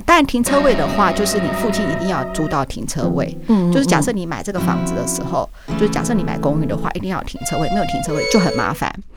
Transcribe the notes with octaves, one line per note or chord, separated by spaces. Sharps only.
G2 F#3 C4 C#4 C5 D#5 E5 A#5
D#3 F3 B3 C4
F3 C4 C#4 E4 F#4
C#3 E3 A3 C#4
F5
A4 B4 C#5 C#7